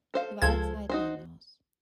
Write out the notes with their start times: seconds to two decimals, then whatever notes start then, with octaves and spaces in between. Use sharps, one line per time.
0.14 A4 C5 F5
0.42 C#2 F3 A4 C5 G#6
0.89 D#4 F#4 C5